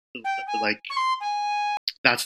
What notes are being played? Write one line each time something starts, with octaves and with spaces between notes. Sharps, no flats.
G5
G#5
C#6
C6
G#5